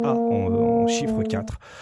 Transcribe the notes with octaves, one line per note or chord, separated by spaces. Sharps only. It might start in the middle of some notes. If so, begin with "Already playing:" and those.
Already playing: A#3
A#3
A3